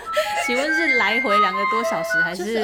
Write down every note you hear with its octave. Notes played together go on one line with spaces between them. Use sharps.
E6
G#5
C#7
G6
C7
C7
D#6
C6
E5
F#6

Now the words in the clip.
请问是来回两个多小时还是、是？